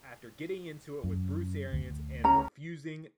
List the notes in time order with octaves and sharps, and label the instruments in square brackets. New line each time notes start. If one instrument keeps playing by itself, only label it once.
[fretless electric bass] F#2
D2
[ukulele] C#4 A#5